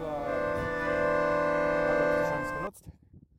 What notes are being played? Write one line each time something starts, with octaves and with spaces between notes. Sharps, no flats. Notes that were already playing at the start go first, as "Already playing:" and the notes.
Already playing: E3 B3 D4
C5
D5
B4
C5